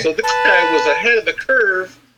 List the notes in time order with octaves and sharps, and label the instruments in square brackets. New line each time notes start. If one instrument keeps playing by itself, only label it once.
[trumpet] B4 [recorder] A5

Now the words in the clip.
So this guy was ahead of the curve